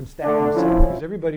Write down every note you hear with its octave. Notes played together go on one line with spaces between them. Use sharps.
D3 A3 D4
F3 C#4 E4